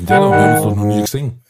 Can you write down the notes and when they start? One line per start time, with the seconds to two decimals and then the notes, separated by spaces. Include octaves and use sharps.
0.09 G3 F#5
0.31 D#3 F#5
0.55 G#2
0.77 G#2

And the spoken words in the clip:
denn der da? Wir haben uns doch noch nie gesehen.